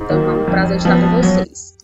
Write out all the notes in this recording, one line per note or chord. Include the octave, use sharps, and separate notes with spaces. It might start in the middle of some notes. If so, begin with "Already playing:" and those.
Already playing: G#2
D#3 A#3
F2
F3 B3
F#3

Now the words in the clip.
Então, é um prazer estar com vocês.